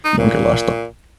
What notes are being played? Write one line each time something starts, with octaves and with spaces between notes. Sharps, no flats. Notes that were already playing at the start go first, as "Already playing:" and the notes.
D#4
A#2